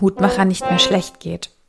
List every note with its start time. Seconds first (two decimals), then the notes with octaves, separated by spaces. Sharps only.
0.16 D#3 F#3 A#3 B3
0.62 A#2 F#3 A#3 C4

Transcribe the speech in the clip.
Hutmacher nicht mehr schlecht geht.